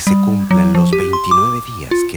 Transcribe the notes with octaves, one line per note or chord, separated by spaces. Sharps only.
G3
F#3
F3
G4
C6
D6
F4